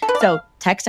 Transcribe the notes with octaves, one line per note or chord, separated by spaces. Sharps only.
A4
B4
D5
F5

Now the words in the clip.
So text